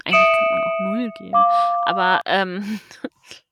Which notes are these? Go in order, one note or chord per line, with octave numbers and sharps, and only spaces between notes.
E5 D#6 C#7 D7 E7 F#7
F5 D6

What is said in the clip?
Eigentlich könnte man auch 0 geben. Aber ähm,